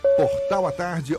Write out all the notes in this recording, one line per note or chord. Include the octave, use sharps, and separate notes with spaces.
C#5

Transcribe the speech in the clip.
Portal à Tarde,